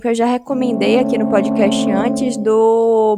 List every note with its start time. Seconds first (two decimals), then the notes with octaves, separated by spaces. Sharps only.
0.50 D3 A3 C4 C#4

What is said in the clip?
que eu já recomendei aqui no podcast antes do